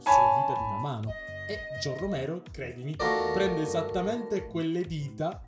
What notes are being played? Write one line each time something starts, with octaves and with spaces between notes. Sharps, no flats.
C#5 G#5 A5 B5
D#5
D#3 A3 F4 F#4 A#4 D5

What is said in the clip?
sulle dita di una mano. E John Romero, credimi, prende esattamente quelle dita